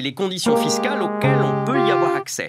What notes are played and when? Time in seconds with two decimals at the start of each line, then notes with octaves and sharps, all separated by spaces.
0.46 G#3 A#3 G4
1.24 C#3 G4
1.74 F4 G4